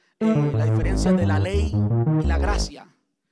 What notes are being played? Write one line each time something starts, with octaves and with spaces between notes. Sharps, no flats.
A3
D3
A2
G#1
F#3
G2
D#2
G#2
A#2
D#3
C#2
G#1